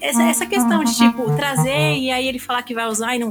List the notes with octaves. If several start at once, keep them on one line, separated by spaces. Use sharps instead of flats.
A#3
B3
A#3
G#3
A#3
A#3
D3
D#3
D3